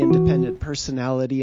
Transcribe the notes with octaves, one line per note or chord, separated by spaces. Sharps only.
E4
E3 F#4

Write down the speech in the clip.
independent personality